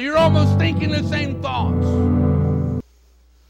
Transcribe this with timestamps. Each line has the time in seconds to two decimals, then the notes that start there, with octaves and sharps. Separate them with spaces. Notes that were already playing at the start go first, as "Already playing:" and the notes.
0.16 G1 D3 G3 C#4
0.71 F#1 G#2 E3
1.58 F2 B2 D3 G3 B3